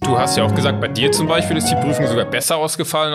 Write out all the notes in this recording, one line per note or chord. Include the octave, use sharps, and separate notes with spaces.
D#3 F#4
C#4
G#2
F3
C#4
C#3
F3 G#4
D#4 A#4
D#5
F#2 F5
A#3 F5
B2 F#5
F5
B2 D#5
D#3 C#5
C#4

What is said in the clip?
Du hast ja auch gesagt, bei dir zum Beispiel ist die Prüfung sogar besser ausgefallen